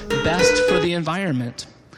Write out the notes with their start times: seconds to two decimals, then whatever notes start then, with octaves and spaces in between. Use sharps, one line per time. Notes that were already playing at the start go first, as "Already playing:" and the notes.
Already playing: G#3
0.10 A#4
0.39 B4
0.68 G#4